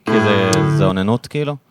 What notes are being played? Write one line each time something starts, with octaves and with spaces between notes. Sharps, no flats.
A2
D3 E4